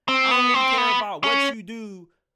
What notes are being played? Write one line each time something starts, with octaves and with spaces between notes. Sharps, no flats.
C4
B3
C4
B3
C#4